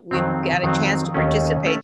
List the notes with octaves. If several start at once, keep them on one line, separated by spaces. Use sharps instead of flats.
F2 D#3 F#3 C4
F2 D#3 F#3 C4
D#2 D#3 A3 C#4
A3 C#4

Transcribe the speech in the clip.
we got a chance to participate